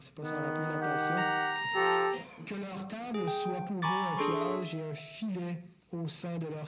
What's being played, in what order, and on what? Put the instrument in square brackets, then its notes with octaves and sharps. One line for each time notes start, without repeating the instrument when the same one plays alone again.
[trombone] D#3 [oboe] B3
[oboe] G4 [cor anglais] F#5
[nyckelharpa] A#5
[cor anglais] F3 [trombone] G4 [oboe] A4
[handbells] G#4
G5
G#5 A#5 B5 C#6 D6 A6
D4 G#4 A4 C6 C#6
E5